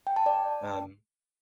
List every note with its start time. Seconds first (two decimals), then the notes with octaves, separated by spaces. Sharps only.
0.07 G5
0.16 A5
0.26 D5